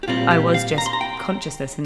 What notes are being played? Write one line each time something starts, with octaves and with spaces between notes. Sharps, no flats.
G4
A#2 G3 C4 F4
G4
F5
A#5
C6
A#5
G5